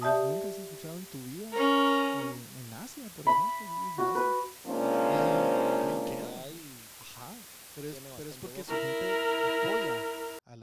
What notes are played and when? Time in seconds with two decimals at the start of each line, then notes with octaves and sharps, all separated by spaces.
0.01 G4 D5 E5 A5 D#6
1.52 C#4 A#4
3.27 B5
3.98 F#4
4.15 B4
4.67 C3 F3 G#3 A#3 C#4 D4
8.68 E4 A#4